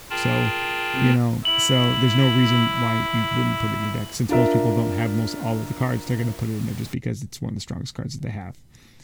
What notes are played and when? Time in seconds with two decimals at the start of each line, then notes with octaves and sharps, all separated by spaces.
0.10 F4 G#4 A#4 G5 A5 B5
1.45 E4 F#7
4.29 D4 F4 A#4 E5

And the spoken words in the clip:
So, Mm. you know, so there's no reason why you wouldn't put it in your deck. Since most people don't have most all of the cards, they're going to put it in there just because it's one of the strongest cards that they have.